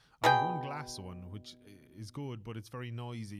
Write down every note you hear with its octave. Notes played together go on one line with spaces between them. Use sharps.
B2 G#4 G5